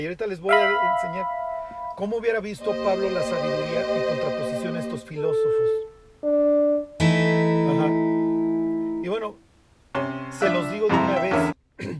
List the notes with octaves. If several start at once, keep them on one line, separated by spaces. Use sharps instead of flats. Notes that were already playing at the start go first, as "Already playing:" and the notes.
E5 F5 B5
A#3 G4 C5 D#5
A4
D4
E3 A3 D#4 E4
C3 C#4 C6
G2 F3 D4 E5 F#6
F2 C3 C4 E4 A#5
E5 G5
E2 D3 C#4 A#4 E5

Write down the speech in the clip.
Y ahorita les voy a enseñar ¿Cómo hubiera visto Pablo la sabiduría en contraposición a estos filósofos? Ajá. Y bueno, se los digo de una vez,